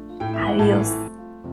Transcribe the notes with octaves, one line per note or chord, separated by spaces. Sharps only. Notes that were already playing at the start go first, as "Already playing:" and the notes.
A2 G5
E5
E3
F#5
A2 A5
E3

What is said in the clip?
a Dios,